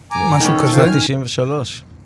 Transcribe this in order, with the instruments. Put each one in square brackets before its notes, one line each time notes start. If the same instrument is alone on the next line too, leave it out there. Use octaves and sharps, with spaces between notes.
[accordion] G#5 A#5 D6
[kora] D#3 C#4 [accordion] B3
[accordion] A4
F4 C5
G#5 F6